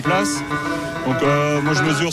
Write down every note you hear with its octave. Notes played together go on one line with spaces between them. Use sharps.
D3
C#3
D3
E3
E3
E3
D3
C#3
D3
F#3
G#3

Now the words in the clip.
place. Donc moi je mesure